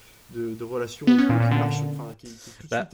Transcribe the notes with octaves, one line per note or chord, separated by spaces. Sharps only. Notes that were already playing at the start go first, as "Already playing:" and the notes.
B3
C#4
A#2
A#2
D3